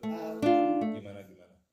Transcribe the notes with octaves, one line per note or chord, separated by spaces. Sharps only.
A3
D4 F4
A3